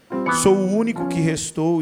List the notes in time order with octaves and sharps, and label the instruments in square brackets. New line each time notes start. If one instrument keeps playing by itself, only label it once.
[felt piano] G3 C4 F4
[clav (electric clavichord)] E3 B3 [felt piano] C#7
[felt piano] F3 C#4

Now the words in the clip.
Sou o único que restou